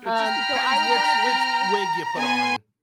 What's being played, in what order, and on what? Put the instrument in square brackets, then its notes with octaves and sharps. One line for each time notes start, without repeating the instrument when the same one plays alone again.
[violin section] G5 B5 F6 [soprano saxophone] A#5
[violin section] B3 G#5 C6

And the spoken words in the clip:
It Um, just so I would which wanna which be- wig you put on.